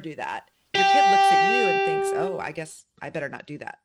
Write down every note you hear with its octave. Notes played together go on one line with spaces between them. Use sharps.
G4 G5